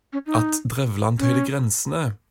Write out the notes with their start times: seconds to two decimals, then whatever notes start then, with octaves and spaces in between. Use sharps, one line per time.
0.13 C#4
0.26 D#4
1.19 C#4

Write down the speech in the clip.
At Drevland tøyde grensene,